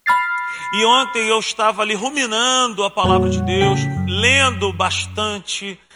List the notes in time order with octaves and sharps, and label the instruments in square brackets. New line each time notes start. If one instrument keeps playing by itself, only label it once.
[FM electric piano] B5 F6 A6 C7
F2 A#2 G3 F#4 C#5 F#5
A2 C#3 A4 G5 B6
F#2